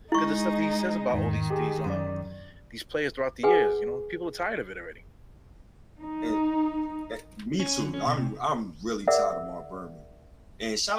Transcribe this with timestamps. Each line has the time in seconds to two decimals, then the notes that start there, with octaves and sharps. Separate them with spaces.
0.12 G#3 D#4 E4 C#6
1.14 E2 G#2 D#3
1.50 G4 G#4
1.86 F#2 D5
3.43 G#4 B4 F#5 G#5
6.01 D#4
7.60 C#4
7.79 D3
7.94 C#4
8.06 B2
8.17 C3
9.07 G#4 A#4 D5 E5 F#5